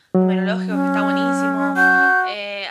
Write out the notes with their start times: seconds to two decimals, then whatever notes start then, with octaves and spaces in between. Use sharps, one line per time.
0.15 F#3
0.68 C#4
1.77 F#4 G6